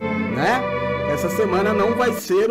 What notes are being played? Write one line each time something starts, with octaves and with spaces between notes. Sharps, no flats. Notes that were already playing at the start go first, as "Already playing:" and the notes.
Already playing: F#2 D3 A3 A4 C5
E2 C3 G3 B4 D5
G2 F#3 A3 B4 D5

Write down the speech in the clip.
né? Essa semana não vai ser